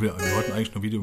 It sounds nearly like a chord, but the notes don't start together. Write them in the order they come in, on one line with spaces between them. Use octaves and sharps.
G#4 C#5 F#4 C5